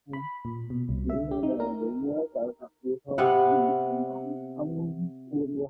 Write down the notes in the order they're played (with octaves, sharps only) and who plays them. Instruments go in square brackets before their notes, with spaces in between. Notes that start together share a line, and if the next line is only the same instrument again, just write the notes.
[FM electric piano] B5
A#2
B2
C2
E5
G4
D#4
A#4
[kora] C3 B3 F5 F#5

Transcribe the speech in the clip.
thôi. Chỉ như là bị nhớ trợ Phật vậy thôi. Không biết bên ngoài. Không truyền rồi